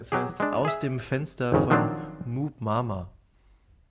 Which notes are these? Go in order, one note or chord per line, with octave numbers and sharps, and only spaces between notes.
F#3 G4 G#4
G#3 D4
G#4 E5
G#1 F2 C#3
D#3 F3 F#3 C4 D4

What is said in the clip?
Es heißt Aus dem Fenster von Moop Mama.